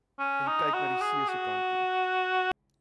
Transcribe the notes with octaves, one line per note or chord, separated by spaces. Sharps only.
C#4
D#4
F#4
G#4
F#4